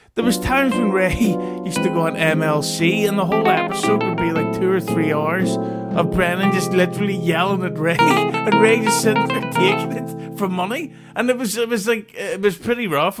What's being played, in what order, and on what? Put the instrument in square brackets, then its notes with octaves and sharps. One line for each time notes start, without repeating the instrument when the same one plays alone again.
[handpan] F#3 B3 D4 F4
[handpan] F#3 B3 D4 F4 [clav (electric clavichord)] C5
[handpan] F#3 B3 D4 F4
[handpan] E3 G#3 C4 [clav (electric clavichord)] B4
[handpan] E3 G#3 C4
E3 G#3 C4
[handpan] E3 G#3 C4 [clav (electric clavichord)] G4
[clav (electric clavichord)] F#4
F4
G4
[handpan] A#2 F#3 A3 C4 E4 [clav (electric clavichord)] G4
[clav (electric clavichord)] A4
A#4
[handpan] A#2 F#3 A3 C4 E4 [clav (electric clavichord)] A4
[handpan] A#2 F#3 A3 C4 E4 [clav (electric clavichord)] G#4
[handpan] A#2 F#3 A3 C4 E4
C3 F3 G#3
[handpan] C3 F3 G#3 [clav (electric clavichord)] G4
[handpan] C3 F3 G#3
C3 F3 G#3
[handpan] C3 E3 A3 C4 E4 [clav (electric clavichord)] A#4
[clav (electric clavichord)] G4
G#4
A4
[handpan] C3 E3 A3 C4 E4 [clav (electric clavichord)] A#4
[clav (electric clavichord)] B4
A#4
[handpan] C3 E3 A3 C4 E4
[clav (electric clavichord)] A#4
C5
B4
[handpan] C3 E3 A3 C4 E4 [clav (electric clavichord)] A#4
[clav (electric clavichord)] G#4
A4